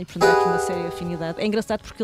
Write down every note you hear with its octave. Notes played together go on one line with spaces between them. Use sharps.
G4 G#4 B4 D#5 F#5 G5